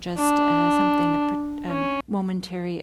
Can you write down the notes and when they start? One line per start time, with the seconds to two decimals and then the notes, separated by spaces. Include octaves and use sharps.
0.18 D4
1.69 C#4